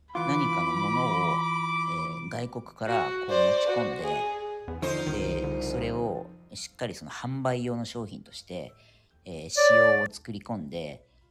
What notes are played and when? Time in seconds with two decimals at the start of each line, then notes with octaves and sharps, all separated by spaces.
0.15 E3 F4 B5 D6
2.86 F#4
3.29 C5 D5
3.68 F#4
4.01 G#4
4.68 E2 B3
4.82 D3 F3 D#4 C5
5.06 C2 D#3
5.44 D3
9.57 C#5 D5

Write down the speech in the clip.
何かのものを、えー、外国からこう持ち込んで、で、それをしっかりその販売用の商品として、えー、仕様を作り込んで、